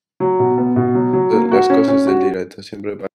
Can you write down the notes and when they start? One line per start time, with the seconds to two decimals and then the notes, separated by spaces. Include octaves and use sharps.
0.20 F#3
0.39 B2
0.58 B3
0.76 B2
0.95 F#3
1.13 F#3
1.33 A#3
1.51 F#4
1.70 C#4
1.88 C#4
2.07 F#4